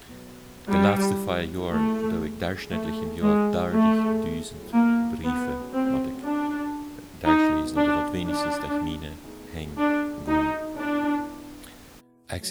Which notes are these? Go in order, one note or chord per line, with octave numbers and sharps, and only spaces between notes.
G3
A3
A3
G#3
A3
A#3
B3
C4
D4
D#4
D4
D4
D4
D#4
D4